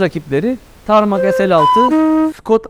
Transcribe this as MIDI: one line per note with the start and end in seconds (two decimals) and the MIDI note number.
1.15 1.44 72
1.59 1.90 83
1.90 2.26 63